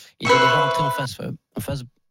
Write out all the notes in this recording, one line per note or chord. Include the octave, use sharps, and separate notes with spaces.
B4 C5 E5 C#6